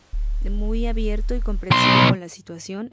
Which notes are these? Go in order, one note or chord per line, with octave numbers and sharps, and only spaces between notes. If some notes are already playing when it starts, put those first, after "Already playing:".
D1
B1 C6